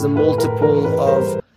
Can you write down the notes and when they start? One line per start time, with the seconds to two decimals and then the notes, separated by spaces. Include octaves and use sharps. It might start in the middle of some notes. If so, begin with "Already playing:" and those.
Already playing: A2
0.15 A2 B4
0.38 A2 A#4
0.62 E3 A#4
0.84 G#2 B4
1.06 G3 A#4 C5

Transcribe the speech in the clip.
the multiple of